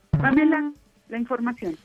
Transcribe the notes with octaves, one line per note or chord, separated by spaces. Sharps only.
D#3
C#3
B3
A#3
D4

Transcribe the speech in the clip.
Pamela, la información.